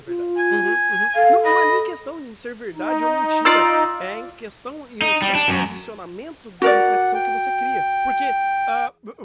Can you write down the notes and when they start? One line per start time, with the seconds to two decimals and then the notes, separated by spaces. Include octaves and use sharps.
0.07 F4
0.38 G#5
1.15 A4 F5
1.45 D#5 B5
2.76 D#4
3.45 F4 D5 E6
5.02 D#4
5.22 G3
5.35 D4
5.48 F#2
6.62 F#4 A#4 D5 F#5
7.14 G5